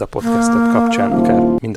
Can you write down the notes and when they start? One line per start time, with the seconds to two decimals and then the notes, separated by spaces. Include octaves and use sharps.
0.20 A#3
1.09 D#1 F3 E4 F4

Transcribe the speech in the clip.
a podcastet kapcsán, akár mind